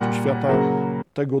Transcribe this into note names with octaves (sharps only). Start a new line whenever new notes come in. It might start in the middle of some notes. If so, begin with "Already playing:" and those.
Already playing: A#2 G3 A#3 F#5
C#3 F#3 A#3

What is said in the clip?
czy świata tego,